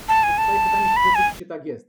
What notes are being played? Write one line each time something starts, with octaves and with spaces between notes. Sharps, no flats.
A5
G#5
A5
B5
G#5